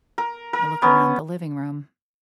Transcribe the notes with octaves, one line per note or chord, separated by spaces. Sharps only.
A#4
A#4
B3 C#4